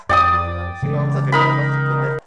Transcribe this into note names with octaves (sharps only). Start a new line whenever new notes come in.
F2 D5 G5 D#6
C#3 E3 G#3
D#4 A#4 B5